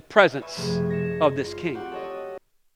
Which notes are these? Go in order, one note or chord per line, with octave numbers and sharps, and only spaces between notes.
B4 E5 G#5 C#6 E6
F#1 C3 F3 A3 G#6
G#6 A#6 C#7 E7
F4
C4 F#4 G4 F#5
A4 C#5 D#5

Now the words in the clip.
presence of this King.